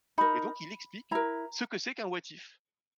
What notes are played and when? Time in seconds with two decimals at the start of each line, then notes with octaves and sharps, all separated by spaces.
0.18 D#4 A#4 B5
1.11 E4 A#4 A#5